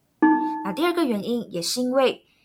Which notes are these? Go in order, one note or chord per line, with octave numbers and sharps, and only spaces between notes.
D#4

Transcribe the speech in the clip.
那第二个原因也是因为